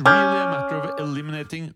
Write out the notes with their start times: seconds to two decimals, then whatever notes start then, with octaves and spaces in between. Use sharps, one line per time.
0.06 C#4 D6 F6 G6